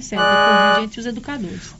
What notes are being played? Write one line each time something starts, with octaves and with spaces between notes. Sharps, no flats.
G#3 D5 F#6